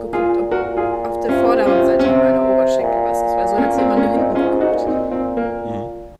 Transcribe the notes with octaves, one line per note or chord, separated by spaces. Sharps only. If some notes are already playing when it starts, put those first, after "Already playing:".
Already playing: A#2
F4 G#4
F#4 A#4
F4 G#4
C3 C#4 F4
C#4 F4
C#4
C4
A#2
A#3 C#4
C4
A#3 C#4
C4 D#4
G#2 C#4 F4
D#4 F#4
A#2
C4 D#4
A#2 C4
A#3